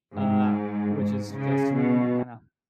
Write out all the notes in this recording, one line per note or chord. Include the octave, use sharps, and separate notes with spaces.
G#2
G#2
C#3
B2